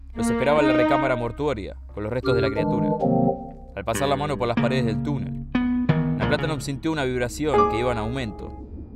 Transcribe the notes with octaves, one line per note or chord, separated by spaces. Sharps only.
A#3
D#4
F#2 C3 G4 F6
D#3 E3 G#3 D4
C3 D#3 F3 F#3 A#3 C4
G2
C#3 A#3
B3
D#3 E3 B3
C#2 A#2 F3
C#3
G#4 D6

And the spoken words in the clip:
los esperaba en la recámara mortuoria con los restos de la criatura. Al pasar la mano por las paredes del túnel, Naplatano sintió una vibración que iba en aumento.